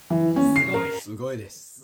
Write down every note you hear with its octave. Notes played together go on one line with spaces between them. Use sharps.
E3
C#4
C7
A#4